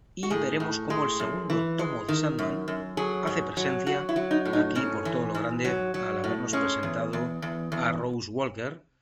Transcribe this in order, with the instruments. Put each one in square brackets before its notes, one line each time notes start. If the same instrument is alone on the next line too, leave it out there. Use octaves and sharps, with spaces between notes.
[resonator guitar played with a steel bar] F#4
A2 G#4
A2
G#3
F#2
E3
G#3
D#3
F#2
F#2
F#3 G#4
G#2
F#3
F#3 F#4
E4
F#3
D#4
A2
D#4
G#2 C#4
E3
G#2
F#3
F#3
A2
G#3 C#4
E2
E2
E2
E2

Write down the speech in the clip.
y veremos cómo el segundo tomo de Sandman hace presencia aquí por todo lo grande al habernos presentado a Rose Walker,